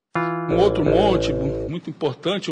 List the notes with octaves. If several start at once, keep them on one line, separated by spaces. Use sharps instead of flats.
E3 F4
A1
A1